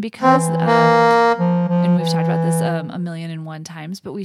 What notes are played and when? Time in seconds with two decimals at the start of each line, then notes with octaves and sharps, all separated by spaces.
0.23 E3 C4
0.66 A#3
1.39 F3
1.69 F3
1.99 E3